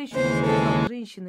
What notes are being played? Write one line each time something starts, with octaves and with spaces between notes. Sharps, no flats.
D#2 C#3 E3 G#3 C5
A4